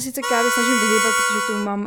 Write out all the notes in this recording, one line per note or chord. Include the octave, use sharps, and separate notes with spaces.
B4 C#6 F6